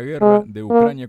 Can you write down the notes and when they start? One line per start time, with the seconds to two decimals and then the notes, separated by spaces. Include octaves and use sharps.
0.21 G#3
0.70 A#3